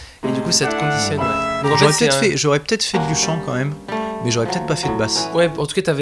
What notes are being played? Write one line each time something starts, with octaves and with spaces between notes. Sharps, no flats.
A2 C3 G#3
A3 D4 E4 F#5
F1 C#3 E5 B5
G4 A#5
G2 A#3 C#4 F#4
G3
G3 A3
F3 F#3
A2 F#3
E3 C#4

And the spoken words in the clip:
Et du coup, ça te conditionne, Non, ouais. Donc en J'aurais peut-être un- fait, j'aurais peut-être fait du chant quand même, mais j'aurais peut-être pas fait de basse. Ouais, en tout cas,